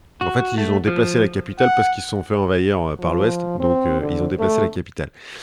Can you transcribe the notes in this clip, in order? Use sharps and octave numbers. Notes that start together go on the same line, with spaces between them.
F#4
A3
F3
F#5
F3
C4
D3
A3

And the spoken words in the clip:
En fait, ils ont déplacé la capitale parce qu'ils se sont fait envahir euh, par l'ouest, donc euh, ils ont déplacé la capitale.